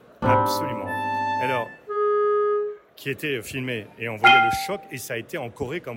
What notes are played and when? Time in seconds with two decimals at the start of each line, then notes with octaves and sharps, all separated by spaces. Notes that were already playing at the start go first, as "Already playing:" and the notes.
0.22 G#2 G3 B3 C4 D4
0.88 A5
1.88 G#4
4.24 G5 F6 C7 D#7 G7